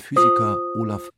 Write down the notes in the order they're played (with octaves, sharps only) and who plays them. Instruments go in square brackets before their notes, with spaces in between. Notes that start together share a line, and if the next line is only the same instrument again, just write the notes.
[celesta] F4 C5 D#6